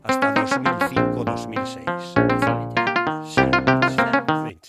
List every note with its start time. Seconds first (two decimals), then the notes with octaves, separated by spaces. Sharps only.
0.09 C4
0.22 C#4
0.36 C4 D#4
0.51 C#4
0.66 F3 C4
0.81 C#4
0.97 A#1 C4
1.27 A#2
1.56 C4
1.87 F3
2.16 A#1 C#4
2.30 C4
2.42 A#2 C#4
2.77 A#3 F4
2.87 G4
2.96 F4
3.07 D#3
3.37 C2 G4
3.53 F4
3.67 C3 G4
3.82 F4
3.98 A#3 C4
4.13 C#4
4.29 D#3